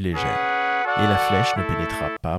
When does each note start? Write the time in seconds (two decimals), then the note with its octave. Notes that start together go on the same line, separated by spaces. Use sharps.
0.13 C#4 G#4 B4 F#5
0.84 F#4 A4 D5 F#5
1.55 A3 E4 A4